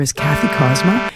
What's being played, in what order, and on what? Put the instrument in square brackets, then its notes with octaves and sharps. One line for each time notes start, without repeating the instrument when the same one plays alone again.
[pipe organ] G3 A3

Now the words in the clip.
is Kathy Cosma,